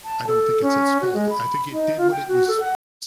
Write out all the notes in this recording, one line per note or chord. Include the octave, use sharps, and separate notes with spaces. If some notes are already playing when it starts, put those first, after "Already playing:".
A5
A4
C#4
F#4
G#3
B5
D#4
F4
G5
F#4
A4
F#5